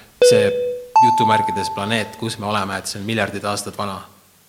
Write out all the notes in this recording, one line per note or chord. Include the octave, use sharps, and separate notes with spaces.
B4
A5